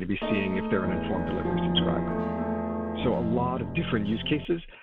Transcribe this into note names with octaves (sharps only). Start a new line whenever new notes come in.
A3 D#4 D#5
A3
E2
E2
F3
E2
A3
A3
A3
F2
C3
F2
C4
C4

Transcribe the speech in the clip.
to be seeing if they're an informed delivery subscriber. So a lot of different use cases.